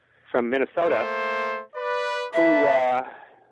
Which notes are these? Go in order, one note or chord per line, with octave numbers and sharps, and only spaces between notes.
A3 A#3 C5
B4 D5
A#3 B4 E5 A5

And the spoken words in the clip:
from Minnesota, who uh,